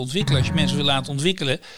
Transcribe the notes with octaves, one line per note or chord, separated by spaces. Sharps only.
D#3
C#3
F2
A2
F#3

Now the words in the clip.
ontwikkelen. Als je mensen wil laten ontwikkelen,